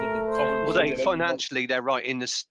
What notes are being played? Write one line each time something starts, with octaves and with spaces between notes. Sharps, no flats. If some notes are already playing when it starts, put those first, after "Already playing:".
Already playing: A3 A#4
C5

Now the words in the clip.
Look at Coventry. Well, they financially they're right in this.